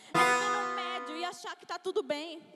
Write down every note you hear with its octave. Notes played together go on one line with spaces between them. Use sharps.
B3 F4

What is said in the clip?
É viver no médio e achar que está tudo bem.